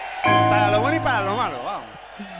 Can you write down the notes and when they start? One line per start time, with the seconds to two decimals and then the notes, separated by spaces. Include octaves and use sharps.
0.24 A1 D#4 F#5 C6 G#6 D7